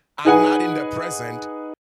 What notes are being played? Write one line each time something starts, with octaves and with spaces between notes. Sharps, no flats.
D#4 G#4 B4 F#5 G#5